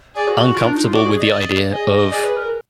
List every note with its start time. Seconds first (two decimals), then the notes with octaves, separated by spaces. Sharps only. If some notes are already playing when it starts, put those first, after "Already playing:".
0.15 G#4 D5
0.28 F#4
0.41 F#4
0.55 F4 A#4
0.65 D4
0.75 D#4
0.84 F4
0.93 F#4 D5
1.06 G#4
1.19 D#5
1.23 D5
1.33 D#5
1.72 G#4 D#5
1.96 D#5
2.11 G#4 D5
2.24 B4
2.37 A#4